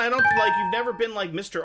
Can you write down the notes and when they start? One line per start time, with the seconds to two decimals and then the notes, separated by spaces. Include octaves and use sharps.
0.19 G6
0.25 G#5
0.31 A6
0.37 A#5